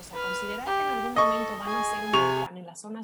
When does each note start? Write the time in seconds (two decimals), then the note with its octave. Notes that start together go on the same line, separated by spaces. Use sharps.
0.14 B4 F6
0.66 G4
1.16 A4 D#5 C#6
1.64 G#4 G#5
2.13 C3 C#6 F7